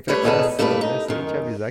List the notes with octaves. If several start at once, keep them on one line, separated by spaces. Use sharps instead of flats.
G3 A3 B4 C#5
E2 G#2 B2 G#4 A4 B4
G2 A3 A#3 E4 A4 B4
D#4
F#2 D#3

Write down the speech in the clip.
preparação, né? Sem te avisar